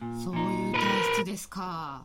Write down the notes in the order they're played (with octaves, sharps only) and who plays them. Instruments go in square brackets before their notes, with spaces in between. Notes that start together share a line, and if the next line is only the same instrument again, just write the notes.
[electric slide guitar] A#2
A#2 D#4
[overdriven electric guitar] A#4 B4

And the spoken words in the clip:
そういう体質ですか。